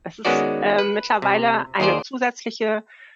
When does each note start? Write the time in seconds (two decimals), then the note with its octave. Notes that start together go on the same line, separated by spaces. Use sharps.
0.25 D#3 G#3 B3 C#4 F#4 D5
0.79 B4
1.22 C3
1.80 D#2 G#4 A#4 C5 D5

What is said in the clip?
Es ist äh, mittlerweile eine zusätzliche